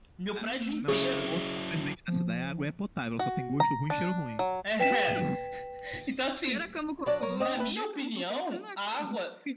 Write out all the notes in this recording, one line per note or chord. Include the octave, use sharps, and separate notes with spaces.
C#3 F#3 E4 G#4
F3
F#4
A#5
D4
F#3
B4 G5 B6 E7
F#3 D4 D5
A#4 C#5
C4 D#5
B4 E5 A5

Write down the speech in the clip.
Meu ah, prédio não, inteiro. Outro componente dessa daí, a água é potável, ela só tem gosto ruim e cheiro ruim. É. Então, assim, cocô, na minha opinião, a água